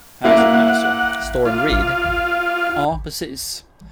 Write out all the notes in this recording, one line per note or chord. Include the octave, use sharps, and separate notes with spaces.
A#3 E4 F#5
F4